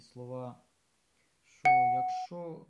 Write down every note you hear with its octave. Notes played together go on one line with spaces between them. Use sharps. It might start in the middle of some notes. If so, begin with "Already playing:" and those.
F#5